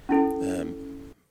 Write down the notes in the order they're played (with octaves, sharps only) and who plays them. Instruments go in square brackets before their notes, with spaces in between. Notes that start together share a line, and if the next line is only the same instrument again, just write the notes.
[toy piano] C#4 E4 A4